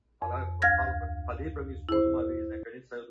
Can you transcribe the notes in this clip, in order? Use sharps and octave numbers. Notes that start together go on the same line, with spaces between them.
F2
D2 F5 F6 G#6 A#6
E4 C5